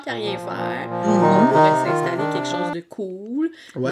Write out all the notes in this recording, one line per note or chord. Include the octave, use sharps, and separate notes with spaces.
A#2
F3
A#2
F3
A#2
F3
A#2
D#3 D#4
C3
D#3 D#4
C3
D#3 F4
C3
D#3 D4
C3
F3